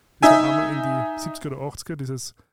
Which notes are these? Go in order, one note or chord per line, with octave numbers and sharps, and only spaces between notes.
D#4 E5 G#5